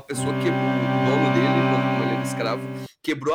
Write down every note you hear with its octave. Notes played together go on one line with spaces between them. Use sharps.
C3 G3 C#4